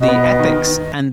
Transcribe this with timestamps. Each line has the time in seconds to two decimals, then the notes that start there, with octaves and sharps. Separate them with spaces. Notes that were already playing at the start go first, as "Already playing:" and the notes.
Already playing: B2 D#5
0.08 B3
0.24 B3
0.39 D#3
0.55 D#3